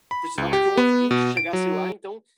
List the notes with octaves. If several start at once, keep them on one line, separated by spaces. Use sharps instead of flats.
B5
C#2
G4
B3
B2
D7
F#3